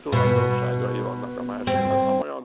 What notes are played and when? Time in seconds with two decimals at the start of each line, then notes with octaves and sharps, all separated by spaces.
0.12 B2
1.67 C4